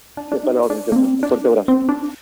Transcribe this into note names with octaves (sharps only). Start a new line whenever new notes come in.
D4
D4
D#4
D4
A#3
C4
D4
C4
D4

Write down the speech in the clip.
Sí, para la orden. Un fuerte abrazo.